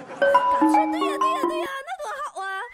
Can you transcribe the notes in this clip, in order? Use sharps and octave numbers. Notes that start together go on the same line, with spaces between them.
C#5
B5
D#4
G#5
G4
C6
F4